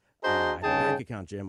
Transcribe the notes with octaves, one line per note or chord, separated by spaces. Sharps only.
D4 F#4 G#4 C5 D#5 A#5
G2 C#3 D#4 G#4 G5 A5